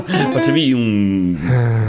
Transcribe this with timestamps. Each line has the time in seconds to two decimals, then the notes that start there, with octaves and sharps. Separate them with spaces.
0.14 F#4
0.20 G#4
0.26 C4
0.32 F4
0.38 E4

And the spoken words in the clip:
Facevi un...